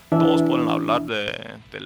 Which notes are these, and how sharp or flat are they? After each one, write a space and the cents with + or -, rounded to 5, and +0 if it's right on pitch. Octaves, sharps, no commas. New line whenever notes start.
E3 +0 D4 -20 E5 -10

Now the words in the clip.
todos pueden hablar de,